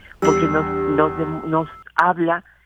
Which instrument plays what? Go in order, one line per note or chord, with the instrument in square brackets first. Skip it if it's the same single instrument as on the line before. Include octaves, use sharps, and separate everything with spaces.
[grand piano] E2 [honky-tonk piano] G3 D4 [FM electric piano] G4 [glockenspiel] E6 C7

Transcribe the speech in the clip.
porque nos, nos, nos habla